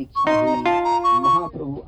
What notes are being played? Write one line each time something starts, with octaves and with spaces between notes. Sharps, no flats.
C#6
D#4 C6
A#5
F4 A5
A#5
C#6
C#6